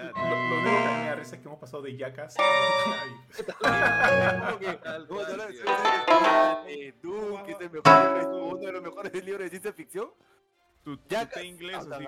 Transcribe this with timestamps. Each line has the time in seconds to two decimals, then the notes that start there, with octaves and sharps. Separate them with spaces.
0.15 B2 E5 C6
0.66 A#3
2.39 G3 C#5 A#5 D6
3.64 A1 A#3 G#5
4.08 F#2 A#2 C#5
5.67 G3 B3
5.85 B2 F#3 A4
6.08 F3 E4
6.24 C3 D#3 A3
7.85 C#4 E4 F#4